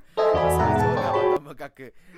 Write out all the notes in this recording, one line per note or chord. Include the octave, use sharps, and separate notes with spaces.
A4 C5 D#5 E5 G#5
E2 F#4 D5 G#5 B5
G#2 B2 G#3 E5 F#5 A#5
G#4 A5
C5 C#5 G5
F#4 G#4 C#5 B5